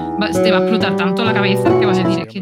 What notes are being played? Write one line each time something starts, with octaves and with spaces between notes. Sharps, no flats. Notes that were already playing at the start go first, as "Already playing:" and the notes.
Already playing: E2 D#4
F#3
G3
B2
F4
E2 E4 F#4
E4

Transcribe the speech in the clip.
va- te va a explotar tanto la cabeza que vas a decir, sí, es que